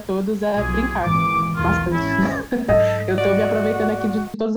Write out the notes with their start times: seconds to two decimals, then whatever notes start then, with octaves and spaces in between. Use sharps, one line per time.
0.56 B1 F4 G4 G#4
1.03 G#1 A#2 E3 D6
1.55 B1 E2 D#3 F4
1.91 G#1 C#4 E4
2.68 G#2 F#3 A4 D#5
3.18 F#4 D5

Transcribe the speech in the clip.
todos é brincar bastante. eu estou me aproveitando aqui de todas